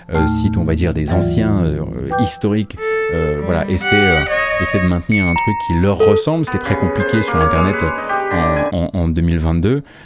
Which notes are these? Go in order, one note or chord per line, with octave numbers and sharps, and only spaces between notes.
D#2 A2 A3 D#4 A5 F6
D#2 G#2 E3 F#3 F4 D5
B4 G5 D6 G6
A4
G3
G4 F#5
C#5 D#5
C#7
A#5
A4
B3
C#3
C5
B4
A#3
C#5
G#3
B4
D#4
G4
D3
G#5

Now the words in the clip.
sites, on va dire des anciens historiques, voilà essaient essaient de maintenir un truc qui leur ressemble, ce qui est très compliqué sur Internet en, en 2022.